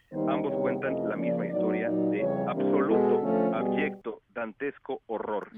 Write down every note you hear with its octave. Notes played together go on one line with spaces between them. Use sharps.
D#2 D#3 G3 B3 D#4 C5
E2 C3 D#3 G3 B3 C#5
F2 C3 E3 A3 C#4 D#5
C#3 F3 A#3 C#4 D5
A2 F#3 B3 D#4 D5
A#2 F#3 A#3 D#4 D5
F2 C#3 E3 G3 C#5
C3 E3 G3 A#3 D4 C5
B2 G#3 B3 A4
D3 F3 A3 C#4
B2 G3 B3 G#4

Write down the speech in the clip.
Ambos cuentan la misma historia de absoluto abyecto, dantesco horror.